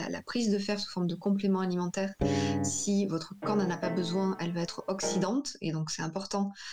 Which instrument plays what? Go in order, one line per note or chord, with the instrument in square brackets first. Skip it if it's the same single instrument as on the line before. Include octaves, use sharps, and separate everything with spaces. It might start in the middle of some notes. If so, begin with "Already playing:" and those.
[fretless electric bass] G2 C#3
[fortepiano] C#3 G3 A#3 C#4 D#4
C3 A3 D#4 E5
F3 G3 G#3 D#4 A#4 D5